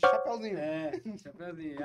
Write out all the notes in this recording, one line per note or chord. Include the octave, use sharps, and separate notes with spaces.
C5 C#5 F#5 C#6 D6 F6